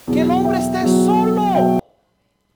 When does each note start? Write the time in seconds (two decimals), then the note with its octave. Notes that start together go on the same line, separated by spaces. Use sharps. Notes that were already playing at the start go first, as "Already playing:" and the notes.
0.08 E2 B2 F#3
0.44 E5 G5
0.81 E2 B2 F#3
1.55 B2 F#3 E5 G5